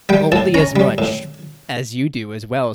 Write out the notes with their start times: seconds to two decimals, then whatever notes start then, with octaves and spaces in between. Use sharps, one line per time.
0.09 G3 G5
0.32 A2 A5
0.54 C#4 A#5
0.76 G3
0.98 A2